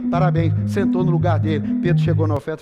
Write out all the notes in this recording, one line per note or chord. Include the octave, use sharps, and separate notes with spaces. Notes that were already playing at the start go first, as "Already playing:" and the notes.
Already playing: B3
D#3
G#2
G#3
B3
D#3
G#2
G#3
B3
D#3
G#2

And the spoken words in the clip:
parabéns. Sentou no lugar dele. Pedro chegou na oferta